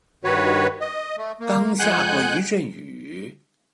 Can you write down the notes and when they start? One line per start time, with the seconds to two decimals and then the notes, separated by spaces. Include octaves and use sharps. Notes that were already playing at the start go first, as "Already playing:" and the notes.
0.24 G2 D#3 F#4 B4 C#5
0.81 D#5
1.18 A3
1.40 A#3
1.79 F2 G#3 F#5 G#5 F#6 G6